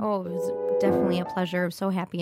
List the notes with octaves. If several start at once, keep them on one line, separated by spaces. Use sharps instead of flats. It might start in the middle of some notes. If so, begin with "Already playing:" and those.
G2 G#4 B4
G#1 F3
A5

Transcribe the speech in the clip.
Oh, it was definitely a pleasure. I'm so happy.